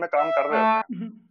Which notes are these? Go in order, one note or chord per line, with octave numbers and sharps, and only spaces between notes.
E5
A3